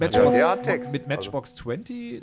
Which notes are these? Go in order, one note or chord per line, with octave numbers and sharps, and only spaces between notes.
B3 B4 F#5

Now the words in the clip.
Matchbox, Ja, der mit Matchbox 20?